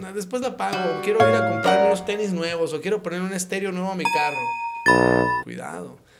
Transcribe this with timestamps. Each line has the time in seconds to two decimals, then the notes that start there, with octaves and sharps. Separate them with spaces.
0.73 G3 F#4
1.20 A2 C#5 F5
1.64 F#2 A#4 D5 F#5
4.05 A#5 D#7
4.86 B1 B5 A6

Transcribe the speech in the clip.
Después la pago. O quiero ir a comprarme unos tenis nuevos o quiero poner un estéreo nuevo a mi carro. Cuidado.